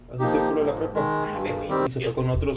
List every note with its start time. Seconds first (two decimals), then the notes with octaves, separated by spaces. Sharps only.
0.20 F3 A#3 D#4 G4
0.57 G#2
0.94 D#3 G#3
1.32 G2
1.68 D#3 G3 C4 G4